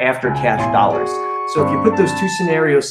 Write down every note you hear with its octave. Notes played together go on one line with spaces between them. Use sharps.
C#2 G#5
E1 A1 C6
F#4 G#4 D5 C#6
G2 C4 D4
A5
F4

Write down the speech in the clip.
after cash dollars. So if you put those two scenarios